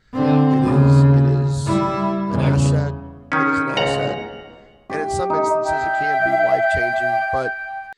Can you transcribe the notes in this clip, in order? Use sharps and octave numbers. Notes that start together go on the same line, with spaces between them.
D3 C4
D#2 C#3
G3 E4
E2 C#3
D#3 C#4
C#2 G#2 F#5 A#5
G4
D#4
E5 G5